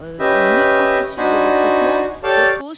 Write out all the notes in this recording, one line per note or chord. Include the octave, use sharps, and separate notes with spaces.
C#4 G4 B4 D#5 E5
D4 D#4 F#4 C5 G#5 B5
G4 A4 C#5 D5 F5 A5